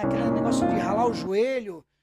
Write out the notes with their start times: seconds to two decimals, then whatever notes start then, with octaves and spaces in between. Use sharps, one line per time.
0.03 C2 C#4
0.23 A#2 C#4
0.33 D#4
0.47 C4
0.62 F4
0.69 F3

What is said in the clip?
Aquele negócio de ralar o joelho,